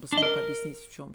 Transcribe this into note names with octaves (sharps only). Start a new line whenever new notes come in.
D4
D#5
A#4